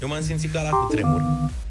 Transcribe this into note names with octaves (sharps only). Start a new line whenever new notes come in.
D#3
F2 G4 G5 A#5 C6 D6
D4 D#4 A4
D3 D#3 B3 F5 D6